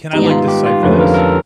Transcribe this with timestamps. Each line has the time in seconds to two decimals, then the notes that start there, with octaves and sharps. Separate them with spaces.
0.13 G#2 D#3 G3 B3 D#4
0.30 F4
0.48 G4
0.66 F4
0.83 F2 D3 F3 A3 C#4 B4
1.01 A#4
1.14 A#4
1.18 A4